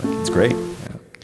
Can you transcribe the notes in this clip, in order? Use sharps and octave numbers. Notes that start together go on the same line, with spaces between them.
A3
F3
F3